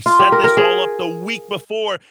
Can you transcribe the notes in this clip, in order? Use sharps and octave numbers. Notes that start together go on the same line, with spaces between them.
F4
G4
A#4
A#4
G#4